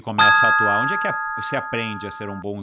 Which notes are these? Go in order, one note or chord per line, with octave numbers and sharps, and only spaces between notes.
A5 D#6 F6 G#6